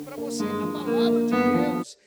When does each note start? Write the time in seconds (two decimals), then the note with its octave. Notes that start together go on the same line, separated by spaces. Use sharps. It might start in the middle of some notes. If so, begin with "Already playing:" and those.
Already playing: D3
0.18 A#3
0.39 G2 G#3
0.62 F3
0.85 D3 A#3
1.09 A#3
1.32 G2 B3
1.54 F3